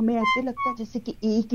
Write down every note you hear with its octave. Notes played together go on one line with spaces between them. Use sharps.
C6
C#6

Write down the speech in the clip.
ہمیں ایسے لگتا ہے جیسے کہ ایک